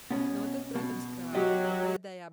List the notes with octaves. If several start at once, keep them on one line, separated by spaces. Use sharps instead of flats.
B2 C#4
B2
F#3 G4 D#5